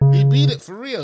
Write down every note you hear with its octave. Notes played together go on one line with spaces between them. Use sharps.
C#3